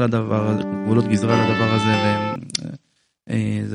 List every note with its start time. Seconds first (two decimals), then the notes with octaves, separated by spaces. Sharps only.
0.23 G3 D4
1.29 F#2 A4 F5 A5 B5
1.93 F3 G4 C6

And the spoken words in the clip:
לדבר, גבולות גזרה לדבר הזה, וזה